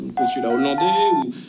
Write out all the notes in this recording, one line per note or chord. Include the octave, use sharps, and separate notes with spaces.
F#5
F5
A5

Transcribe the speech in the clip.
consulat hollandais ou